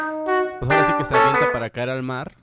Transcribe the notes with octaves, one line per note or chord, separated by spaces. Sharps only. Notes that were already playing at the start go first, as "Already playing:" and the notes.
Already playing: D#4
F#4
D4 G4
C#4 A4
B3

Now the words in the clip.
Pues ahora sí que se avienta para caer al mar.